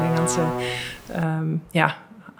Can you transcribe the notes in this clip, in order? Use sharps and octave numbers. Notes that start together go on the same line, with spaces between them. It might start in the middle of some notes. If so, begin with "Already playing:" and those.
Already playing: B2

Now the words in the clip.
den ganzen ähm, ja,